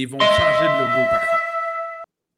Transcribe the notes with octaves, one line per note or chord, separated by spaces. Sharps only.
D#5 E5 C6